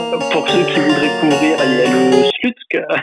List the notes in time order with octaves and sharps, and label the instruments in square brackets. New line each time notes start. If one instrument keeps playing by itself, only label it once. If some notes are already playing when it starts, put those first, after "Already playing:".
Already playing: [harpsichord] A#3
C#4
D3 G4
F#3
F4
A#3
C#4 F#4
D3 F4
F#3 F#4
F#3 G#4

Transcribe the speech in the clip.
pour, ceux qui, voudraient couvrir, il y a le Slutsk